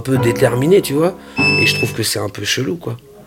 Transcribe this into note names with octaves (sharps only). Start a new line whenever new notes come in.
C#2 B4
G2 D3 E7